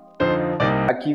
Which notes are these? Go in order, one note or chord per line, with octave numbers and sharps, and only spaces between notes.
F2 D3 F3 C4 D#4 C5
C2 C3 G3 A#3 D#4 D5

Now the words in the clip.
Aquí